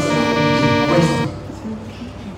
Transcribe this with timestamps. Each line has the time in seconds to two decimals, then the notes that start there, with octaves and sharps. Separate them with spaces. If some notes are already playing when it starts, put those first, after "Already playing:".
Already playing: D4
0.10 A#3
0.36 D4
0.63 A#3
0.89 A#3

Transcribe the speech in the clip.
c'est pas compliqué. Envoie une femme.